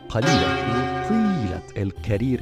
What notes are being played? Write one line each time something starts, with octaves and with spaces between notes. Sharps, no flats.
C3 F#4